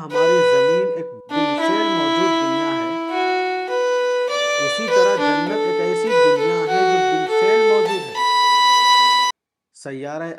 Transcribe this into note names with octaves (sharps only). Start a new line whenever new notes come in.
B4
D4
E4
F#4
B4
D5
B4
D4
A4
B4
A4
F#4
A4
A5
B5